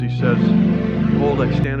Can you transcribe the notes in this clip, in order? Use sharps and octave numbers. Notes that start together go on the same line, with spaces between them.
G2 D3 F3 A3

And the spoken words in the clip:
He says, Behold, I stand